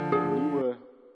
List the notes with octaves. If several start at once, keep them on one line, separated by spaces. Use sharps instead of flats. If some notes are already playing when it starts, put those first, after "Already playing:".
Already playing: D3 F3
D3 F3 G#4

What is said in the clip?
nieuwe